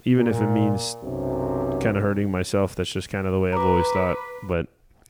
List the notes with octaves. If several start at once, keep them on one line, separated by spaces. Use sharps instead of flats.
A#2
B1 F#2 C3
B4 A#5 D6
B6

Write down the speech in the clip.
Even if it means kind of hurting myself that's just kind of the way I've always thought. But